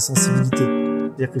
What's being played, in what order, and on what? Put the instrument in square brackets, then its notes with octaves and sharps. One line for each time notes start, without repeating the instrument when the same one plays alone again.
[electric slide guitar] F3 G3
A#3 D4 G4 C#5